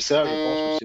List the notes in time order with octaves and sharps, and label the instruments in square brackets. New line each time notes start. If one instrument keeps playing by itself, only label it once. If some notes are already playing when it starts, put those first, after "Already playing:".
[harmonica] D#3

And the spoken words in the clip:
ça, je pense que c'est